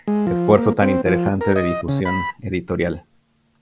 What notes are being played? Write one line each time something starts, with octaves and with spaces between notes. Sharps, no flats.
G#3
F3
A#3
C4
F3
A#4
D#5
C#3
B5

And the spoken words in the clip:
esfuerzo tan interesante de difusión editorial.